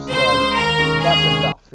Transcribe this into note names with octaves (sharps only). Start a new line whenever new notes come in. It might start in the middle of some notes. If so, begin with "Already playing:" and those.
Already playing: C#2 C#3 G#3
C#2 C5
C#3 G#3
D#2 A#4
D#3 G#3 C#4
D#2 G#4
D#3 G#3 C#4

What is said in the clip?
stud, that's enough.